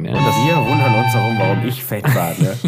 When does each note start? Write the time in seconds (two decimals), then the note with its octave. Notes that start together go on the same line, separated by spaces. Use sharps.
0.16 D3 C#4 C#5 A5
0.67 A#2 G5
1.41 D#3 D#4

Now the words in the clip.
Ne? Und Das, wir wundern uns darum, warum ich fett war, ne?